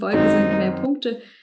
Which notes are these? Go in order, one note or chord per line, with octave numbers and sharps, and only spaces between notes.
F#2 D#3 F#3 C4 D#4